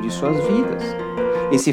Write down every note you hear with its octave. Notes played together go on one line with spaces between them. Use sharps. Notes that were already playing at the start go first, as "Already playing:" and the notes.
Already playing: F3
F2
F4
B4
A#3 A#4
F2
A#3
F3
A#3 B4
F3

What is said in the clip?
de suas vidas. Esse